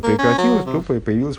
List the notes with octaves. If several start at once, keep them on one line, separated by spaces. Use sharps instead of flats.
A#3
C#4
F#3
C3